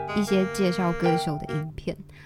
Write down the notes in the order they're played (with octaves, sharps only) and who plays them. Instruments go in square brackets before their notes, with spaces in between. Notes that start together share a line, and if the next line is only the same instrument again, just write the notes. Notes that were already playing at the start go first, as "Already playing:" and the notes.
Already playing: [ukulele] G4 A#4 E5 G#5
[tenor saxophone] G#3
A#3
[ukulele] A#4 E5 G5
[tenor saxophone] A#3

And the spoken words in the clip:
一些介绍歌手的影片，